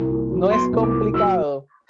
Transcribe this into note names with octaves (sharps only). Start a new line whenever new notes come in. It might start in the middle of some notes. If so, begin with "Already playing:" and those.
Already playing: C2
A#2
F#3
B3 C6
C2
D6
A#2
F#3 E6